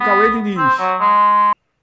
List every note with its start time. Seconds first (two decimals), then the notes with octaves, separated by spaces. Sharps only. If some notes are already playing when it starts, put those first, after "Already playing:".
Already playing: B3
0.57 C4
0.79 F#3
1.00 G#3